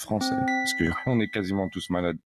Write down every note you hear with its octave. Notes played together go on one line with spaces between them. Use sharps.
C4
B6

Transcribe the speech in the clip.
Français parce que on est quasiment tous malades.